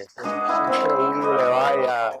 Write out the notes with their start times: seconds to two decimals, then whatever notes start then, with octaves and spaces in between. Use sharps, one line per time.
0.23 G#3 D4 D#5 F#5
0.49 E4
0.67 C4
1.22 B4 D5 D#5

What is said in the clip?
increíble, vaya.